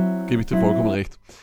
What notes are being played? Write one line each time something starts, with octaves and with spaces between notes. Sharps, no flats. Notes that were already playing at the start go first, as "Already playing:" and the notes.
Already playing: F#3 C4 E4
F#3 C4 E4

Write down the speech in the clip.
gebe ich dir vollkommen recht.